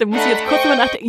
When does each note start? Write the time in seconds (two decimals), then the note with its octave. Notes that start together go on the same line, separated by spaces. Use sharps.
0.12 A3 D4 D#5 F#5 A#5 B5
0.46 C5 D#5 G5 C#6 G6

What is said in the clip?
Da muss ich jetzt kurz drüber nachdenken.